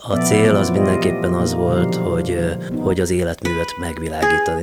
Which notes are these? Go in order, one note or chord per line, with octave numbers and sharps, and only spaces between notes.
A#2 F3 B3 A4 D5 E5
E3 F#3 A3 B3 F4
F#3 G3 F4 G4 D#5
A#2 A#3 D#4
B2 D3 F3 G3 F5
B3 D#4
B4
G#4